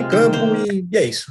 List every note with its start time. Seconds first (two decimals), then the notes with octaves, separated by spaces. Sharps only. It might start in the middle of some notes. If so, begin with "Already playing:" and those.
Already playing: C3 G#3 F4
0.12 D#3 C5
0.33 A#3 C5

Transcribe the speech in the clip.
em campo e, e é isso.